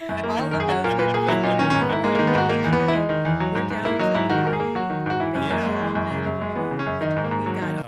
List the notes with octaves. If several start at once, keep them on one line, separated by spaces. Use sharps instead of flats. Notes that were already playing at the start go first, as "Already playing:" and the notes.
Already playing: E4
F#2
A#3
D#3
F#2 A#4
G#4
F#3 F#4
A#2 A#4
A#2 B4
A#3 G#4
F#3 E4
A#2 D#4
D#3 C#4
C#4
G#2
B3
G#2 E4
G#3 A#3
A#3
D#3
B3
G#2 F#4
D#3 A#3
E2
B3
E2
E4
G#3 D#4
D#3
E2
F#3
G#2
G#2
A#3 E4
F#3 D#4
G#2 E4
D#3 F#4
G#2 A#4
G#4
A#3
F#3 F#4
D#3
G#2 F#4
E3 E4
F#2 C#4
F#2 A#3
G#3
E3
F#2
C#3
F#2
G#3
E3 B3
C#3
C#4
F#2
D#3 D#4
G#2
A#3
G#2
F#3
D#3